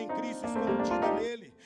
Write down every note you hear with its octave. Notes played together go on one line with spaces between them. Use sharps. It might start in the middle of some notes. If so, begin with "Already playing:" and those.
Already playing: D4 F4
C4 D#4
A#3 D4
A3 C4
G3 A#3
A#3 D4
D4 F4
D#4 G4